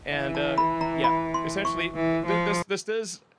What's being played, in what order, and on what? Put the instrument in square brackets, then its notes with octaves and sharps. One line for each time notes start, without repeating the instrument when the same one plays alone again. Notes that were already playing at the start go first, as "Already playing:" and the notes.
[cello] E3 [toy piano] E5
[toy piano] A5
B5
A#5
B5
C6
C#6
[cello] E3
F3